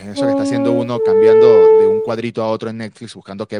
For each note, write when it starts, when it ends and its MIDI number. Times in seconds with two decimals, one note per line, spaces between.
0.16 0.79 61
0.96 2.14 69